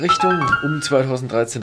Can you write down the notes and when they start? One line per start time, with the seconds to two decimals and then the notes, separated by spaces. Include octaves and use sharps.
0.09 E6
0.20 G#5
0.31 G6
0.41 C#6
0.52 F6